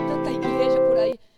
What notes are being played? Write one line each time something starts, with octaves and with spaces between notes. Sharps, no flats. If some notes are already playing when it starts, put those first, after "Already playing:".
Already playing: C3 E3 A3 D4 E4 G4
C4 G4 C5